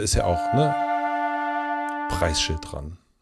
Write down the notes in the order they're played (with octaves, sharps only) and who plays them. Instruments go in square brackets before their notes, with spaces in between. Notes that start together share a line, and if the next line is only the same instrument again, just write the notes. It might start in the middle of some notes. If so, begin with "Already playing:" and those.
[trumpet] D4 [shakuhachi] F5